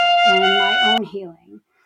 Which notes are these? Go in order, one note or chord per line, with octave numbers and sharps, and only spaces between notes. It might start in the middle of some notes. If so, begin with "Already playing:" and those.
Already playing: F5
F#5